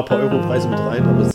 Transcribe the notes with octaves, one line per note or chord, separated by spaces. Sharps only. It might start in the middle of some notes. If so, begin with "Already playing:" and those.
G#3
G#2 D#3 F3 C4
F3
G#3
F2 C3 F3 G#3 A#3